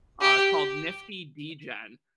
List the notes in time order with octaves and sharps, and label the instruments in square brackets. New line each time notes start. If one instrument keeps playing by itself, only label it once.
[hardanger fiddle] G4